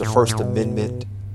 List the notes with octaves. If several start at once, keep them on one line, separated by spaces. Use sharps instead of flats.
A2
A#2
A2
B2